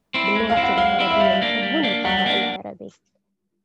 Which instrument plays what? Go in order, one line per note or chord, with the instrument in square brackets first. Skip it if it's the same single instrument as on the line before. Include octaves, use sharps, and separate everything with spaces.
[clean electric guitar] C4 E4
G#3
[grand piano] F5
[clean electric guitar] C4 E4
[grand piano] F#5
[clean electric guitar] G#3 [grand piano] F5
[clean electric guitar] C4 E4
[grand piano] E5
[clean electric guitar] G3 [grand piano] F5
[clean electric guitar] A#3 D4
G3
A#3 D4
[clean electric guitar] G3 [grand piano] F#5
[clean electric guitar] A#3 D4